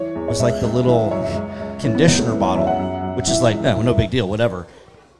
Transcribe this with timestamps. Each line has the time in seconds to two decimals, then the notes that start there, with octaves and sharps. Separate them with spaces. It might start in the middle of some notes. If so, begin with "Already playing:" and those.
Already playing: E3 C#5
0.15 E2
0.28 C#5
0.39 C#2 E5
0.63 C#2
0.87 E3 E5
1.11 F#2 C#5
1.35 C#2
1.60 C#2
1.83 E3 C#4
1.95 B3
2.07 C#2 B3
2.19 A3
2.31 E3 B3
2.44 C#4
2.55 F#2 E5
2.67 F#5
2.79 F#2
3.03 F#2
3.27 E3 E5
3.51 C#2
3.75 E3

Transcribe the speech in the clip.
was like the little conditioner bottle, which is like, yeah, well, no big deal, whatever.